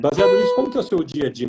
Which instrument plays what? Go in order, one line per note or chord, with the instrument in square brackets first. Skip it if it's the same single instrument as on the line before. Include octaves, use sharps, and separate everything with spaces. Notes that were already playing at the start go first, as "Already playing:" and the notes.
[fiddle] B4